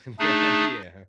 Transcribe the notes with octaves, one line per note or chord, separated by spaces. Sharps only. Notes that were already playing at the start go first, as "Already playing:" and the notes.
A3 D4 D#4 G#4